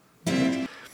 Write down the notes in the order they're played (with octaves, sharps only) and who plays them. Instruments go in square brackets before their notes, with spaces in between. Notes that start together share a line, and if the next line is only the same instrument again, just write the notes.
[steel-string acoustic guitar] A#2 G3 C4 E4